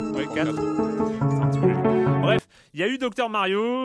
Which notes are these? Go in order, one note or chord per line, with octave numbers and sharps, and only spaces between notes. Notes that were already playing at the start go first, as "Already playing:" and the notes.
Already playing: D#3 A3 D#4 G#4
D#4
D#3
G#4
A3
A3
C#3
C#3
F#3
A3
C#3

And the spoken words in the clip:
ouais, Bon, 4. quatre. C'est un petit peu léger. Bref, il y a eu Dr Mario